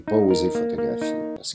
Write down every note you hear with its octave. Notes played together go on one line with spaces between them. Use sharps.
D#4
A#4
A#3
A#3
D#4